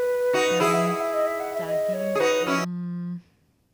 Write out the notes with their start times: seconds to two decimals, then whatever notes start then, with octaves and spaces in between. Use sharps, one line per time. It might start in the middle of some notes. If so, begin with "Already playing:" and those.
Already playing: B4
0.33 D#4 F#4
0.60 E4 G#4 F#5
0.74 E5
0.87 F#5
1.00 E5
1.13 D#5
1.26 E5
1.40 F#5
1.54 E5
1.67 D#5
1.93 C#5
2.15 G#4
2.20 D#4 F#4 B4
2.47 C#4 E4 F#4